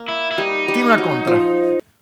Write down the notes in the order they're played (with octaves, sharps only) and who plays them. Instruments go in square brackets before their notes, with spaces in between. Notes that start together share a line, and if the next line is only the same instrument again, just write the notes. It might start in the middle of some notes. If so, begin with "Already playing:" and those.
Already playing: [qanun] A#3
[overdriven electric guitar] E4
E4
[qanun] G3 [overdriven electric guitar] D#4
[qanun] G3
F#3
F3